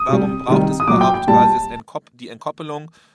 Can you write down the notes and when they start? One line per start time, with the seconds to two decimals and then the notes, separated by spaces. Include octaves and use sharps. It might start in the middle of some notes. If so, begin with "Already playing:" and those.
Already playing: D#6
0.09 C3 G3
0.48 C3 D#3 G3
0.80 D#6
0.88 A#2 F#3 D6
1.01 G5
1.14 G5
1.28 A#2 G3 A5